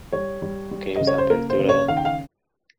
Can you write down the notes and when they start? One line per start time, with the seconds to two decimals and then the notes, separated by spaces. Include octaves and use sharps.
0.12 G3 C#5
0.42 G3
0.71 G3
0.96 C#3 D#5
1.07 C#5
1.18 C5
1.30 A#3 A#4
1.50 C5
1.59 C#3
1.69 C#5
1.88 D#3 F5
1.97 G5
2.05 F5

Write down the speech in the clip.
que was Apertura